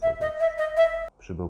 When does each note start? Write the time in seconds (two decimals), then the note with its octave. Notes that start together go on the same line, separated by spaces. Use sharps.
0.02 E5
0.21 D#5
0.40 E5
0.58 D#5
0.77 E5